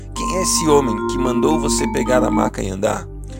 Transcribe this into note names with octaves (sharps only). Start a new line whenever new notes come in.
A#3 C6
A#3
A#5
F4
F4
A#3
A#3
A3
D#4
A3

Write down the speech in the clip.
Quem é esse homem que mandou você pegar a maca e andar?